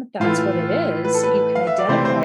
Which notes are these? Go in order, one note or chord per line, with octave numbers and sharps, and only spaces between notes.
A2 E3 A3 F4
B4
A4
B4
F5
E5
D5
C3 E3 A3 C4 C5
C5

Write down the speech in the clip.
that that's what it is you can identify